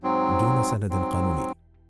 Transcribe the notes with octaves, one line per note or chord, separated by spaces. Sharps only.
G#2 F#3 C4
G#2 F#3 C4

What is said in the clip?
دون سند قانوني